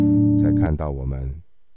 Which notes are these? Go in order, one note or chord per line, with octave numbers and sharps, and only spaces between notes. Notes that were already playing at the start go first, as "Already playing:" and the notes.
Already playing: A2 F#3 A3 D4
A2